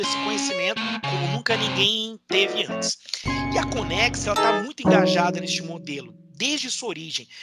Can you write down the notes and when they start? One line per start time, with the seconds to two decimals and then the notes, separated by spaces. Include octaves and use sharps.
0.04 C#4 C6
0.50 C#5
0.77 A3 A#3
1.04 C#3
1.50 F#2 C3
2.31 F4 F#4 A4 B4 D5 D#5
2.68 F2 A3 D4 C#5
3.26 F#1 B2 C#4 G#5 C6 C#7
4.36 E3 D#4 G#4 A4 A#5
4.85 E3 F#3 D#4 C#5